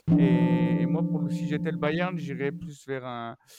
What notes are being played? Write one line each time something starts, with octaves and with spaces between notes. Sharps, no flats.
E3 F3 D4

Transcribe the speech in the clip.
Et, et moi, pour si j'étais le Bayern, j'irais plus vers un,